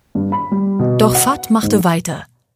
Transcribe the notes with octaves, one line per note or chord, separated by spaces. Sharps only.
G2
B5
G3
B2
F#5
G#2